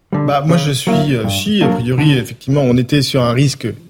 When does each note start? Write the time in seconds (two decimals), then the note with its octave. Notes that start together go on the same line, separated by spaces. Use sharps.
0.13 D3 G3
0.49 C#3
0.87 F#3 A#3 E4
1.24 G2
1.61 F#3 A#3 D4
1.98 D3